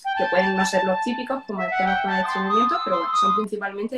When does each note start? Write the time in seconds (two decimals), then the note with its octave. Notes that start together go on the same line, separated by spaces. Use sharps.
0.05 G5
0.16 A5
1.57 E5
1.71 F#5
1.85 G5
2.07 A5
2.24 D#6
2.27 C6
2.49 D#6
2.70 E6
2.91 C6
3.12 D#6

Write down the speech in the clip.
que pueden no ser los típicos, como decíamos con el estreñimiento, pero bueno, son principalmente